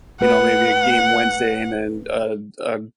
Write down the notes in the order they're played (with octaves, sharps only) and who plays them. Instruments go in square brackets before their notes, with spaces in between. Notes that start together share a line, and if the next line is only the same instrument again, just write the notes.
[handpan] A3 B4 [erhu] F#5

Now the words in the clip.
you know maybe a game Wednesday and then a, a